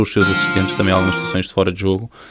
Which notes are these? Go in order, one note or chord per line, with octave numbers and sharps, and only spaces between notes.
F2 G#2 D3 F3 F6
E3 C4 A#4 D6